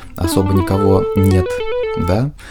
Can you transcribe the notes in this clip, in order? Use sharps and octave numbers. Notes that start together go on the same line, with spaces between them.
E4
D4
D4
F#4
E4
A4
A4
F#4
B4
A4
B4
A4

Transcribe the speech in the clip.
особо никого нет да,